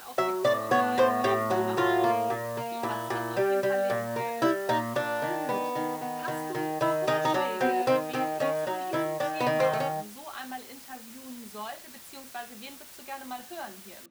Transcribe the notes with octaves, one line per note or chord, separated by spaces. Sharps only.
F#3 E5
A2 D5
B3 C#5
A2 C5
A2 G4
F#3 F#4
A2 F4
A#3
A#2
A#3
A#2 E4
A#2
G3
G3
A#2
A#3
G3 E4
A#2 D#4
A#2 D4
D#3
B3
D#3
B3
D#3
D#3
D#3 E4
D#3 D#4
D#4
F#3 D4
B3 C4
D#3 C4
D#3 C4
D#3 C#4
F#3 D#4
D#3 E4
D#3 D4
B3
D#3
C4
A3
C#4